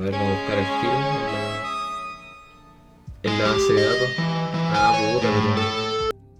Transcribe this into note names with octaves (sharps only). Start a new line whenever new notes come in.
G#3 C#4 G#4
E5
D#6
G#3
G4
D#5
E3
E3
G#5
C#5
A2
A4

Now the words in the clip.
A ver, vamos a buscar el tiro en la. En la base de datos. Ah, puta, pero.